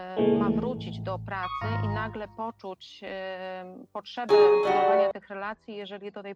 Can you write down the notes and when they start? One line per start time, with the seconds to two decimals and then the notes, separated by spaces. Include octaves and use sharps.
0.17 C#2 A#2 E3 G#3 A3
0.76 A1
1.43 C#6 D#6
1.61 G#1 F4 A#5
4.29 F#3 G#4
4.63 F#3 G3 F#4